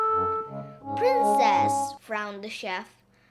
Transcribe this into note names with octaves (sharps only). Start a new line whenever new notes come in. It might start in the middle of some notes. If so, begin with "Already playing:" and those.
Already playing: A4
F#2
C#3 G#3
G#2 C#4
G#3
G#2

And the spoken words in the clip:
Princess, frowned the chef,